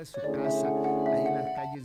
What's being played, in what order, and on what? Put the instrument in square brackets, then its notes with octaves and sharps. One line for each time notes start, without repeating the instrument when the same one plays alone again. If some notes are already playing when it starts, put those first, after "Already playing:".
[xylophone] C#5
[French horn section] D3 A3 C#4 E4 G#4 [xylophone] D5
[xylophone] E5
F#5
F#5
E5
F#5
F#5
A5